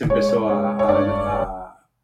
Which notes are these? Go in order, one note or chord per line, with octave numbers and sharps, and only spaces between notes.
G#3 C#5
C#5
G#3 C#5
C#5
G2 D5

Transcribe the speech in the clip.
empezó a, a,